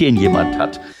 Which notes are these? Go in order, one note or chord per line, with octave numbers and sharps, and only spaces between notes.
G4
F#4
D4